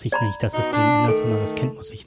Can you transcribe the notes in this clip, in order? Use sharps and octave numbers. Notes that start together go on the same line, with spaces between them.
D5 A#5 B5
B2 D#4
D4
D#3 A3 A4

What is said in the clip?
sich nicht das System ändert, sondern das Kind muss sich